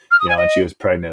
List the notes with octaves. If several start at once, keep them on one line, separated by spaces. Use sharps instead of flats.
F6
D#6
G#5
D#5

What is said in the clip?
you know, and she was pregnant.